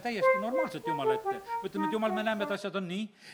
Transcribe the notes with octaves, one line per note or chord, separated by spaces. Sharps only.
C5
C5
A#4
A4
G4
A#4
D#4
F#4
D4